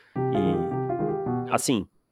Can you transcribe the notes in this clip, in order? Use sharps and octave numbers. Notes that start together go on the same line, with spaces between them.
C3 G4
F4 G#4
D#3 G#3
G4
C3 G4
F4
D#3 G#3
G4
B2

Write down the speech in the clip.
E, assim,